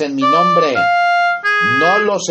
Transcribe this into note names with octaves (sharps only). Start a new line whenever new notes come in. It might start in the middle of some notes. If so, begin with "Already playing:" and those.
D5
F5
G#4